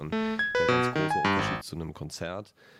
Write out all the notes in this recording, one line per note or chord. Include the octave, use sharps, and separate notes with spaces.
A3
G#6
B4
B2
D#3
G#5
G2
G#1